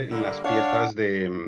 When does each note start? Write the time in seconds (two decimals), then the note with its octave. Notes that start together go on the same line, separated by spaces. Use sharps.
0.12 D3 G3 A#3
0.44 D4 C#5 F5 F#5